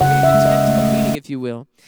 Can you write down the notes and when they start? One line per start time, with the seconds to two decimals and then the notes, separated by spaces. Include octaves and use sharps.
0.01 C#3 F#5
0.23 E5
0.34 G#3
0.45 D#5
0.68 A3